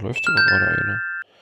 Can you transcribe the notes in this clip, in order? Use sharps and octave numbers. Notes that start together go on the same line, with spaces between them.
E7
F6
G6
A6